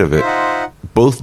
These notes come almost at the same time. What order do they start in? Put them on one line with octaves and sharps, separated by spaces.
E5 C5 F4 D#4 F#5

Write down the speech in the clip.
of it, both